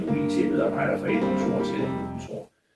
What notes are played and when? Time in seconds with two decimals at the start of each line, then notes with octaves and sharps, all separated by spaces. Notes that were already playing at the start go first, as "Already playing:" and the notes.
0.07 G2 D3 A#3
0.64 G2 D3
1.08 G3
1.14 A#3
1.21 G2 D3 G3 C4
1.41 A#3
1.59 G3
1.78 F2 C3 G3